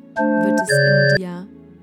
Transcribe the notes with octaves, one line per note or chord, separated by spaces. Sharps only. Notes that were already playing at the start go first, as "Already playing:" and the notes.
A3 D4 C5
C#3 C#5 D5 G6